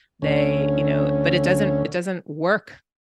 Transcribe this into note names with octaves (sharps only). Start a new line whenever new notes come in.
D2 C#4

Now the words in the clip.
They you know but it doesn't it doesn't work